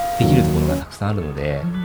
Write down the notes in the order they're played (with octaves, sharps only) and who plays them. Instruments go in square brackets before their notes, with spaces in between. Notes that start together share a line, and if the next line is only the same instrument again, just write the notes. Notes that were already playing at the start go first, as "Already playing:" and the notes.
Already playing: [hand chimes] F5
[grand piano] D#2 D#3 F#3
C#4